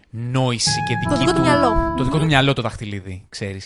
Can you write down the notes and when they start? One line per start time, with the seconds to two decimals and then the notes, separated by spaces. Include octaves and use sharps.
0.67 A2 D3 F3 G#5
1.05 F1 F3 C4 E4
1.75 D2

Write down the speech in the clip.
νόηση και δική Το δικό του μυαλό. Το δικό του μυαλό το δαχτυλίδι, ξέρεις.